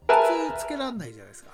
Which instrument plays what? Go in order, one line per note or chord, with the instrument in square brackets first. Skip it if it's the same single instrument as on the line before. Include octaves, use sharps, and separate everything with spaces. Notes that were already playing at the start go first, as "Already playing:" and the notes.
[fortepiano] A#4 B4 E5 G#5 A5